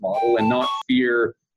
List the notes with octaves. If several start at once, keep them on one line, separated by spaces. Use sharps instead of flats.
G5
A5
C#6